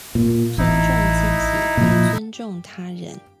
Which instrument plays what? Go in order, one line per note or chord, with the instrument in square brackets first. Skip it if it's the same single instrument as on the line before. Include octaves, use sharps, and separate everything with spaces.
[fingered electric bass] A#2
[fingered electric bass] A1 [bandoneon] D#4 E4
[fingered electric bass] A#2 F3